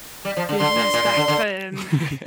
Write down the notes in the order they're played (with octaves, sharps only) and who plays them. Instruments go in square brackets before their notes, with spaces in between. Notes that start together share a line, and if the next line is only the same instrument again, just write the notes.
[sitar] G3
F3
D3
[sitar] D3 [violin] C6
[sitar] A#2
A#2
A#2
D3
D3